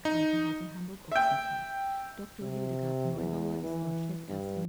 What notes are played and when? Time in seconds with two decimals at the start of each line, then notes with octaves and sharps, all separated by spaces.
0.05 D#4
1.12 E5 G5
2.42 C3
3.15 E2
3.63 E3
4.29 G2